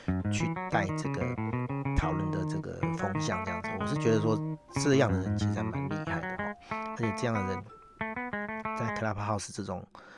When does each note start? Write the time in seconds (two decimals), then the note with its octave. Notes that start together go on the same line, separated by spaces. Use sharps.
0.08 F#2
0.25 G#2
0.40 E3
0.56 F#3
0.73 E3
0.89 D#3
1.05 C#3
1.21 B2
1.38 A2
1.53 B2
1.69 C#3
1.85 C#3
2.02 D#3
2.83 E3
2.99 F#3
3.15 D#3
3.32 A3
3.47 A3
3.64 A3
3.81 G#3
3.96 D#3
4.76 C#3
4.93 A2
5.09 F#2
5.26 G#2
5.41 G#2
5.57 A2
5.75 C#3
5.91 D#3
6.07 E3
6.23 F#3
6.39 G#3
6.71 A3
7.03 A3
7.35 B3
8.01 A3
8.16 B3
8.33 G#3
8.49 A3
8.65 A3
8.88 G#3